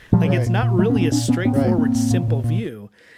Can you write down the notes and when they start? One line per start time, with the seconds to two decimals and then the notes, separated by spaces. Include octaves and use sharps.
0.13 A#2 F3 G3
0.29 A#2
0.46 A#2
0.63 A#2
0.79 A#2 F#3 G#3
0.90 B3 C#4
0.96 A#2
1.01 B3 C#4
1.12 A#2 C4 D4
1.28 A#2 B3 C#4
1.45 A2 B3 C#4
1.56 B3 C#4
1.61 A2
1.67 A3 B3
1.78 A2 A#3 C4
1.95 A2
2.11 A#2
2.28 A#2
2.44 A#2